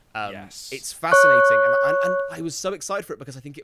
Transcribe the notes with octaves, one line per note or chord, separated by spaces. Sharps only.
C#5 C#6 F#6